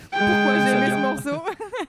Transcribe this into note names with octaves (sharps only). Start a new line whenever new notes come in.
G#3 G5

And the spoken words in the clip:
pourquoi j'ai aimé vient. ce morceau.